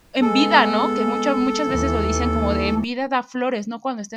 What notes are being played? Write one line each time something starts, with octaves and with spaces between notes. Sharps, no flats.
G#3 B3 A4
D#2 E3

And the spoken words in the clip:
en vida, ¿no? Que muchas muchas veces lo dicen como de en vida da flores, no cuando esté